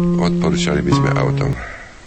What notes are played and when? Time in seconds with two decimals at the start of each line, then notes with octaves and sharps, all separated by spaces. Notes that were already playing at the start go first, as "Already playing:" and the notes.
Already playing: F3
0.92 C#3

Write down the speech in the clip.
Odporúčali by sme autom.